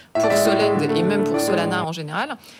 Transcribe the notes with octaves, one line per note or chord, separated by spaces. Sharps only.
A2 E5
D5
G#3 E5
A2
G#3
D3
A3
D3
A3
A2 D5
G#3
A2